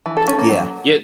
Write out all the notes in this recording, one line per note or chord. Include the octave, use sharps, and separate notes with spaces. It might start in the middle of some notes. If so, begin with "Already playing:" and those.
E3
A4
C#4
A#3
F#3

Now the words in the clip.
Yeah. Yeah,